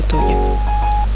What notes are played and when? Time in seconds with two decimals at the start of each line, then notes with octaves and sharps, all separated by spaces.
0.12 A#5
0.18 C#3 F#3 A#3 F#4 G#5
0.67 G#5
0.82 G#5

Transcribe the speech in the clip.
итоге.